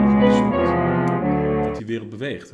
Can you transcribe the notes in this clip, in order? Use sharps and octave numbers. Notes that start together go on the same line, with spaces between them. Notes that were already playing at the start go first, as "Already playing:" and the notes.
Already playing: C#2 B2 G#3
B4
E2 C3 F3 G#3 C#5
D2 D3 F#3 A3